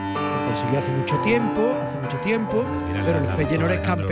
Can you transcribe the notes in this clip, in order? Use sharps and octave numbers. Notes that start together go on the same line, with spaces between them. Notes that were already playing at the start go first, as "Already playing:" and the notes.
Already playing: G2
D3 D6
G2
F3
F1 B5
G#5
D3
D5
F1
D#2 B4
F1
C5
D3
F2 D5
G3
D#5
D4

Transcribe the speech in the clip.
Lo consiguió hace mucho tiempo, hace mucho tiempo, pero el Feyenoord es campeón.